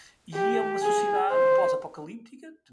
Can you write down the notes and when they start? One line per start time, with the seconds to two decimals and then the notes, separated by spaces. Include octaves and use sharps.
0.34 G4
0.83 G#4
1.31 C5